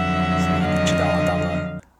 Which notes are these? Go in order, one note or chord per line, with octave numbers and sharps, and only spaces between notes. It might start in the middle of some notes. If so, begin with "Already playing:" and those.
Already playing: F2 D3 F#3 E5 F#5
D#5 F5